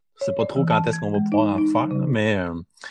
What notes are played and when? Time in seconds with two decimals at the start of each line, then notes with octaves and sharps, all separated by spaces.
0.21 C#5
0.40 D5
0.56 E3
0.70 A5
0.93 G#6
1.14 G#3
1.32 D#4
1.58 D#4
1.91 C#3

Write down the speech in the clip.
sais pas trop quand est-ce qu'on va pouvoir en refaire, mais euh,